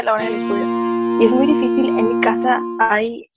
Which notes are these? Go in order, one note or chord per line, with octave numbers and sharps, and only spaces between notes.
A#3 F4